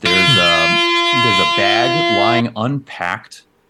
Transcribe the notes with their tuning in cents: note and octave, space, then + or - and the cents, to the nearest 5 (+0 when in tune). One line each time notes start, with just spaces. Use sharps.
F4 -30